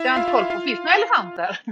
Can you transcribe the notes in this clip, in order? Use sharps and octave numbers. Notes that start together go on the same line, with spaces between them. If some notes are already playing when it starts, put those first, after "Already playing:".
Already playing: E4 E5
F4 F5
F4 F5
F4 F5
F4 F5